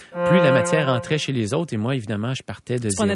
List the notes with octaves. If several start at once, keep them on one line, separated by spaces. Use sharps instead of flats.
F3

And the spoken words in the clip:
plus la matière entrait chez les autres et moi évidemment je partais de tu zéro.